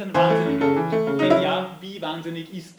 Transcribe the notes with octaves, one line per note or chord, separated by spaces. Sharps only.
E3 C5
A3
F#2
C#3 A4
E3
A3
C#3
D#4
F#3
E4